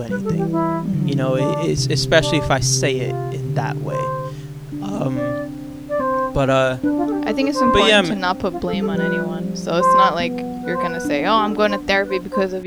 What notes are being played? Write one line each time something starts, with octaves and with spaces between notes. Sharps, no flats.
G3 B4
A4
E3
G4
E4
D3
D4
C3
D4
C3
F4
D3
C5
D4
C4
D4 D5
D5
C4 C5
D4 B4
F4
A4
G4
A4
A4
C5
C4
F4
A4
G3
A4
F3 B4
C5
B3
B4
C5
B4
D4
G4
A4
B4
C5
D5
B4
C5
C5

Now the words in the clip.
anything Mm-hmm. you know it, it's especially if i say it in that way um but uh I think it's important yeah, to not put blame on anyone. So it's not like you're gonna say, "Oh, I'm going to therapy because of